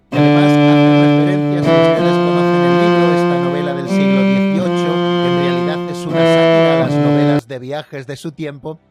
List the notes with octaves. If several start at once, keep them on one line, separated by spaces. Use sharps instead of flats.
D3
E3
F3
G3
F3
E3
D3